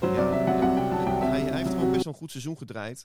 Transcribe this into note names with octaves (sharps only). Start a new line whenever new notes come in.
F#3 C5
C2 D5
C3 E5
F#3 F#5
C2 F#5
C3 G5
F#3 A5
C2 G5
C3 E5
C3
C3
F#3
C3 F#4